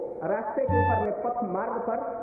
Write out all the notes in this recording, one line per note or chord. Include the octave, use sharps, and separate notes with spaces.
F#2 D4 A5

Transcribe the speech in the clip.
रास्ते के ऊपर में पथ मार्ग पर